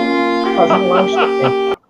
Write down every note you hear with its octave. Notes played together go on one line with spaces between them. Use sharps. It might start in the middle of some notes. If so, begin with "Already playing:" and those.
Already playing: A#3 C#4 F4
G4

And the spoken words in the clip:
fazer um lanche também.